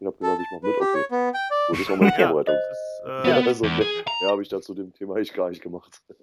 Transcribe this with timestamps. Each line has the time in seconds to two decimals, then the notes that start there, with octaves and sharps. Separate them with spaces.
0.23 A4
0.39 A5
0.64 B4
0.80 G4
0.94 C#5
1.11 B3
1.34 G5
1.51 D5
1.74 C#6
2.03 F#5
2.47 C5 D#5
3.24 B3
3.63 E2
3.81 G#4
4.07 A#5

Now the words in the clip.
Und ich habe gesagt, ich mache mit, okay. So, das war meine Ja. Vorbereitung. Ist, äh. Also mehr, mehr habe ich da zu dem Thema eigentlich gar nicht gemacht.